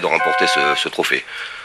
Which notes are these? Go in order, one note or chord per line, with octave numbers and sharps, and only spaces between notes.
C5 F#5